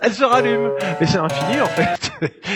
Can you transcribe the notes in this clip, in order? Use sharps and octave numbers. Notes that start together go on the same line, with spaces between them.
C#3
D3
C#3
D3
E3
E3
F3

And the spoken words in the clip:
Elles se rallument. Et c'est infini en fait.